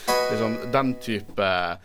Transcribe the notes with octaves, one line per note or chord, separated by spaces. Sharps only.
F#4 B4 D#5 G#5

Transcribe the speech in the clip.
liksom, den type